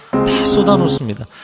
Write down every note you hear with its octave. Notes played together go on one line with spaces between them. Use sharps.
C#2 G#3 C4
C#3
C#2
C#3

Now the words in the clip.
다 쏟아놓습니다.